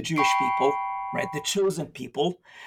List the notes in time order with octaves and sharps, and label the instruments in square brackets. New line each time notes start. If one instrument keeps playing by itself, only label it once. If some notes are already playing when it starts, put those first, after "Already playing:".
[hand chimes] G5 B5 C#6 C7 D7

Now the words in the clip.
Jewish people, right, the chosen people,